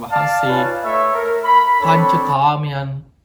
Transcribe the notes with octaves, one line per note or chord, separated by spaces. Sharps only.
D5 F5 A5
D#4 F4 B4 C#5 G#5
A3 C#5 E5
A#4
B5
C4 D4 A4 C#5 B5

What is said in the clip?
වහන්සේ පංච කාමයන්